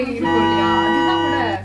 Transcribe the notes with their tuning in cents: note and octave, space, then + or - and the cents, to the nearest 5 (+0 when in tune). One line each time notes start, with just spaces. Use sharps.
E3 +25 B5 -45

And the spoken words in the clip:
இருக்கும் இல்லையா? அதெல்லாம் கூட